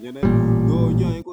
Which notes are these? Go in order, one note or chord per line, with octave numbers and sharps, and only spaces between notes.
A1 A#2 G3